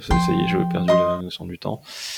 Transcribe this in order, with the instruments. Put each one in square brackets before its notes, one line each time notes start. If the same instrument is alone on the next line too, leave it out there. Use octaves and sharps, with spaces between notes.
[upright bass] F3 [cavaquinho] G5 C6
[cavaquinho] D#5 C6 D#6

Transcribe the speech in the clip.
Ça, ça y est, j'ai perdu la notion du temps.